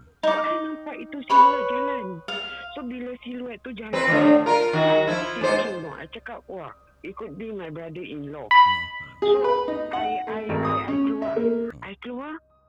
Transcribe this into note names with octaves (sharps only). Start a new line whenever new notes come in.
D#4 D6
B4 C#5 B5
F5
C4 B4
F2 A2 D3
F4 A#4
D#3 F#4
F3 E4
G#2 B3 C5
B5
G#4
B4
D#4
F#5
A3
G#1
D#6
C#4
E5
A#3